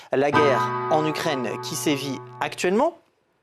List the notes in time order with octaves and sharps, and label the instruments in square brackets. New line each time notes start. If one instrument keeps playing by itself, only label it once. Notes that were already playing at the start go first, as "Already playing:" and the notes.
[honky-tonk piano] B2 A3 A4 B5 D#6 G6